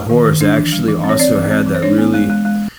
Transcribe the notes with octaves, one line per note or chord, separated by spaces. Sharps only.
D#3
D#3
D4
E3
G3
E3
C4
C#5
C4 D5
E3
C4
E3
C5
D4 C#5
B3
G#3
G#3
G#3